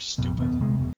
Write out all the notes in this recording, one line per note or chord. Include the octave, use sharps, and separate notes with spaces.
A1 F2 B2
D#2 B2 B3
D#1 C3 G#3
E1 B2